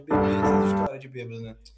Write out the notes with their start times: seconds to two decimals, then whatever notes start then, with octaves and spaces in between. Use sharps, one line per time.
0.11 G2 G3 D4 A4
0.43 G2 G3 D4 A4